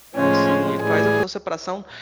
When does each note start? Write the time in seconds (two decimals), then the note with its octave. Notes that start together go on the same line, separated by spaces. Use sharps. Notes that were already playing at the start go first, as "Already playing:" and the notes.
0.16 A2 F3 G#3 C#4
0.81 A2 E3 G3 G#4